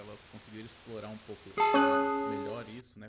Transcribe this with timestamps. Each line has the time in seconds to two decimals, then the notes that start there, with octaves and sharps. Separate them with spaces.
1.58 G#4 A5
1.74 C#4 C#5 D#6 F#6